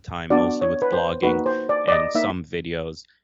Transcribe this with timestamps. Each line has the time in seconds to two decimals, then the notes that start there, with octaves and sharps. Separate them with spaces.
0.30 B3 D4 F#4 D5
0.61 C#5
0.82 B4
0.92 C5
1.23 A#3 D#4 F#4 B4
1.46 C5
1.69 D5
1.88 D5
1.92 D#5
2.15 A#3 D#4 E5